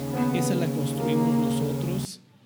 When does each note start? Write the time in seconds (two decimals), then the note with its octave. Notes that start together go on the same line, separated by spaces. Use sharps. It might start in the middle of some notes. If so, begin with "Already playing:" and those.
Already playing: D#2 C#3
0.11 B3
0.97 A#3